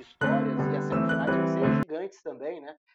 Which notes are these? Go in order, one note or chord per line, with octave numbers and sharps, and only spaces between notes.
D3 A3 C4 F#6
D3 G3 B3
E3 A3 C4 E6
F#6
E3 G3 C4 F#6
D3 A3 C4